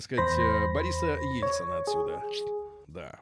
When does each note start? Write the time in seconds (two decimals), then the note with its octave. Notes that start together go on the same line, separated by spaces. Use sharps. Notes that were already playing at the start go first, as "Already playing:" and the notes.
0.17 E2 C5 B5 A#6
1.43 C#5
1.87 G#4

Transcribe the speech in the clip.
сказать, э, Бориса Ельцина отсюда. Да,